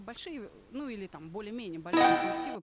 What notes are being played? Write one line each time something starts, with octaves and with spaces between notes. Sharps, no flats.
E4 D#5 F#5 G5